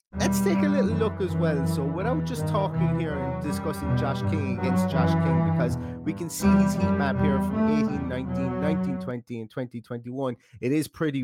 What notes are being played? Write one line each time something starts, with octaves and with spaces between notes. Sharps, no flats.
E2 B2 G3
G2
F#2 E3
F#2 E3
F#2
E2 B2 E3
G2 D#3
E2 C3 E3
E2 C3 F#3
F#2 G3
E2 B2
G2
G2 F#3
F#2 E3
G2
E2 B2
G2
E2 C3 G3
F#2 G3
E2 B2 G3
G2 A3
E2 B2 G3
E2 B2 F#3
F#2